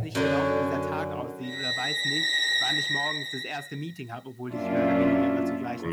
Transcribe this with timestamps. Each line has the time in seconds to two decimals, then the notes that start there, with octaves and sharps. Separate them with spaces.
0.15 F#2 D3
1.49 A#6 B6
4.50 F#2 A#3 C#4 D4 F4 E5